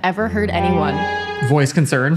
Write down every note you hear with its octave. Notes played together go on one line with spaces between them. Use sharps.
F2
G2 G3
G#4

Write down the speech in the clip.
ever heard anyone Voice concern.